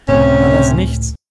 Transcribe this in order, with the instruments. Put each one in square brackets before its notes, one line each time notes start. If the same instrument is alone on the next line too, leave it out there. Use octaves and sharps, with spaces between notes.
[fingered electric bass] C#2 A2 [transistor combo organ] C3 [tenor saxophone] C#4